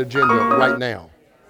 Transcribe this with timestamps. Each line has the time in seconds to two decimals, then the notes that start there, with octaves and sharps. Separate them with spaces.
0.15 F6
0.22 D#6
0.29 A#3 C#6
0.40 C#6
0.51 C#4 D#6
0.61 F6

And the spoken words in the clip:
agenda right now.